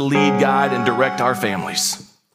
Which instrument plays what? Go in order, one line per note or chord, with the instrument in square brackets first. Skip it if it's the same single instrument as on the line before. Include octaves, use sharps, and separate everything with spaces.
[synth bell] G3 [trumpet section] C#4 [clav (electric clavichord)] G#4 [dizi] F#5